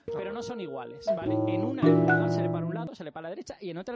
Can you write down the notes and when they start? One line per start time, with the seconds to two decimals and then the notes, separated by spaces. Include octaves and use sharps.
0.08 A#4
1.07 E5
1.22 A2 D#4 F#4
1.83 A#2 E3 D4 E4 F#4 A#4 E5
2.08 F#5 F#6